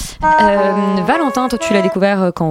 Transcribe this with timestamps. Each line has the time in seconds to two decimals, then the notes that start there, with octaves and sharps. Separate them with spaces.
0.23 D#4
0.56 G#3
1.13 C#5
1.60 E4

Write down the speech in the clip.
Euh, Valentin, toi, tu l'as découvert euh, quand?